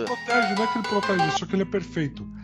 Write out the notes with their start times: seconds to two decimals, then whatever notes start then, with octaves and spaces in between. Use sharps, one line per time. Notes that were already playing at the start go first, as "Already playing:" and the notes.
0.07 A#5
0.30 F5
0.42 F#5
0.57 B5
0.84 B4
1.03 C5
1.19 G4